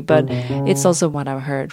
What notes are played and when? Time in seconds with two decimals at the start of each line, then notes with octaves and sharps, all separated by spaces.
0.09 C3
0.29 B2
0.50 C#3